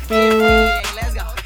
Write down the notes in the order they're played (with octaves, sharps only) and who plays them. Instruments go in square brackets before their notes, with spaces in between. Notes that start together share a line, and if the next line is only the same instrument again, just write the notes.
[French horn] A3 [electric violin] E5
[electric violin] F5